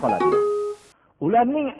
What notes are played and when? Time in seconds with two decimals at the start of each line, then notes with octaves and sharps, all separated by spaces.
0.09 G#5
0.20 F#4
0.32 G#4